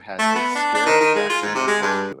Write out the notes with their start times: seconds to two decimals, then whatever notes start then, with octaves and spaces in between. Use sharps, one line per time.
0.19 A3
0.35 B3
0.55 D4
0.74 D4
0.86 D#3
1.00 D#3
1.15 G#3
1.29 F4
1.42 G#2
1.55 C3
1.67 G#3
1.82 G2